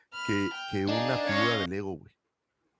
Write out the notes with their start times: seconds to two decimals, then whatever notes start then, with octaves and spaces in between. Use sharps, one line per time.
0.13 B5 F6
0.54 G5
0.89 D4 D#4 G#4 F5
1.27 C#4 C#5 D#5 F5 C#6